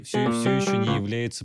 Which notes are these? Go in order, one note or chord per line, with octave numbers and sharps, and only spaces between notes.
G#3
A#2
G3
G3
C#2